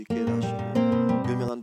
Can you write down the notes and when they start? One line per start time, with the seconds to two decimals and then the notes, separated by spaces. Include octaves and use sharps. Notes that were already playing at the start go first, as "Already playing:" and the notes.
0.10 A#3
0.27 A#2
0.43 G3
0.59 A#2
0.75 A#3 C4 C5
0.92 B2
1.09 G3
1.24 B2